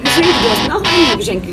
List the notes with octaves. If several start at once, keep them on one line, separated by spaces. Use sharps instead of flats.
C#3 B3
G#2 B2
A#2 E4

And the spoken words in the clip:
Geschenke. Du hast mir auch einmal Geschenke